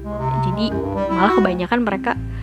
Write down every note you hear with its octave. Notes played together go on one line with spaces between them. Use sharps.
G#3
C3
C3
G#3
F#2
G2
G3
E4
F#4
D2